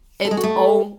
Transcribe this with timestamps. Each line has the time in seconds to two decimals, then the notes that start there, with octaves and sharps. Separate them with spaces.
0.25 A4
0.31 G#3
0.37 F#4
0.44 A3